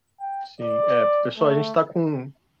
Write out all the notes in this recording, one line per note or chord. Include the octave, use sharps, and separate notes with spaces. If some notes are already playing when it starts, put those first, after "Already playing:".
G5
D5
A3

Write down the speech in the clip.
Sim, é, pessoal, a gente está com